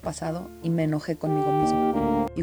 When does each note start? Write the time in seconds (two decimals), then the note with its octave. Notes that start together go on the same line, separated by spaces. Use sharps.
1.27 G4
1.62 D#2
1.93 D2 A#3